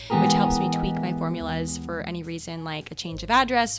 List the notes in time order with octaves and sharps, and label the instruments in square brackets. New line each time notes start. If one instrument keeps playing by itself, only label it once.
[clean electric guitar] E3 G#3 B3 G4 G#4 A#4